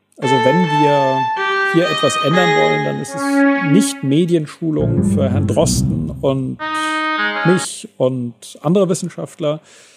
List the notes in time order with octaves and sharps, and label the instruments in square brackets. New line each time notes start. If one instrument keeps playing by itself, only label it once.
[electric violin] A4
A5
G4
D#5
G#4 A#6
[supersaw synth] C#4
[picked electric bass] A#1 F3
G2 G3 G#3
A2
G#2
B1
D1 C2
[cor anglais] D#4
G#3
C#4